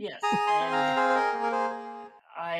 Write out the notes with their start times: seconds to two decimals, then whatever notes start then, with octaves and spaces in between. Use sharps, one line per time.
0.23 G#4 A#5 D#6
0.47 G#5 C6
0.60 C4
0.72 F5 A#5
0.96 G#4 C5 F5
1.10 C5
1.15 A#4 D#5
1.33 A#3
1.43 A#4
1.52 G#4 C5
1.70 G#4